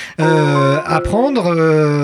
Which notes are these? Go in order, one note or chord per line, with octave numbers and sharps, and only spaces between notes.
F4 C5 A#5
C6
F4 C5 E6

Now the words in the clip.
apprendre,